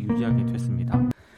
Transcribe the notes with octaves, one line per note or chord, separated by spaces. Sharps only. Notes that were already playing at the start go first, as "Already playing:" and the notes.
Already playing: B2
A#3
B2
B2 B3